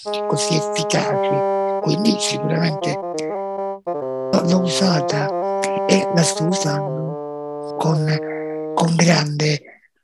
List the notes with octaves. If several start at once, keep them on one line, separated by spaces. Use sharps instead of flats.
G#3
G3
G#3
G3
G#3
G3
F3
G3
F3
D#3
G#3
G3
G3
F3
D3
C3
F3
G#3
G3
F3
G3
G3
G#3
G3
G3
C3
D3
F3
D#3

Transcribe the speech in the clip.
così efficaci, quindi sicuramente l'ho usata e la sto usando con, con grande